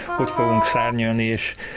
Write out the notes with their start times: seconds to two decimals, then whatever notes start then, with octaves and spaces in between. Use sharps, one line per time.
0.08 F4
0.17 D#4
0.27 D#5
0.36 E4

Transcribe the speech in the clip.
hogy fogunk szárnyalni, és,